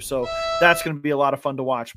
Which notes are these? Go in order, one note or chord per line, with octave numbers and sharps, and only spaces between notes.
E5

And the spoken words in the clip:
So that's going to be a lot of fun to watch.